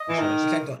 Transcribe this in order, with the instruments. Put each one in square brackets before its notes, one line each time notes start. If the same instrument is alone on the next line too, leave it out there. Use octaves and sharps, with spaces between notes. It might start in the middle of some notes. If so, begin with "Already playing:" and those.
Already playing: [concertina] D#5
[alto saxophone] E3
D#3